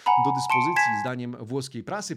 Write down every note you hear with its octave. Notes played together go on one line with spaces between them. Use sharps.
F#5 G#5 A#5 B5
A5 C6 C#7 D7
G#5 G#6 B6 E7